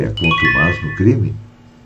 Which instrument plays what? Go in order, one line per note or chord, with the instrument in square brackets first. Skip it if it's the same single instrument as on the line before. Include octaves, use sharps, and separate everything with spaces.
[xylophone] F#7
D#7
C#6
B6
A6